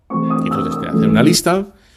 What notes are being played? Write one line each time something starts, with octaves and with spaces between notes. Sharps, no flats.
E3 A3 C4 C#6
D#6
E6
D#6
E3 A3 C#4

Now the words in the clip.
Y entonces te hace una lista